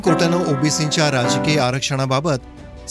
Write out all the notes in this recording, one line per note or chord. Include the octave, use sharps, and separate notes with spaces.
F#3 C4 E4
C3 G3 B3 D4